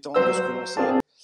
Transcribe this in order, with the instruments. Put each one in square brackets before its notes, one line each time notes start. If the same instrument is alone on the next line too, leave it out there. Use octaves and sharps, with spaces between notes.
[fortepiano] F#3 C5 E6
[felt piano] C4 A5 [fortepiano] D4 F4 G#4